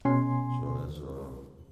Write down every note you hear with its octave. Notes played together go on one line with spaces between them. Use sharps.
B2 C#4 G#5 C6